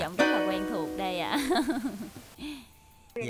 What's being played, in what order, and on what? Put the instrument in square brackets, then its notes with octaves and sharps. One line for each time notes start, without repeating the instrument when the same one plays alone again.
[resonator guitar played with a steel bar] D#4 F#4 B4 D5